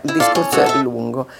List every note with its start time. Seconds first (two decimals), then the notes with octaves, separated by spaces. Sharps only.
0.08 E4
0.20 F4 A4 D5 F5
0.35 C#4
0.52 F#2 D3 G#3 F#4 A4 C#5
0.66 A4 E5